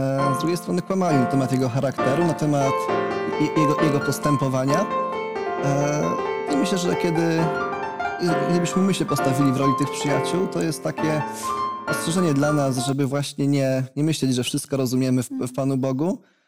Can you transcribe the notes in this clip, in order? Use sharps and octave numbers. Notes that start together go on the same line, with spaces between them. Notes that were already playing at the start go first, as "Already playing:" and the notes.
F3 A3 F4 C6
F3 A3 F4
A2 F3 D4 F4 D6
A5
A4
C5
A2 F3 D4 F4 G4
G4
A4
C5
F3 A3 D4 D5
F6
C6
F3 A3 D4 C6
C5
A4
G4
F4
F3 C4 F4 G4
A4
C5
G4
A4
F3 C4 F4 G4
G4
A4
G5
D3 G3 C4 F4 A5
F6
D6
G5
A5
F5
G5
D3 G3 C4 F4 F6
D6
D6
C3 F3 D4 F4 F6
D6
C6
A4
A4
C3 F3 D4 F4 G4
A2 A3 D4 A5
G5
A5
C6
D6
C6
A2 A3 D4 F6
D6
F6
D6
F4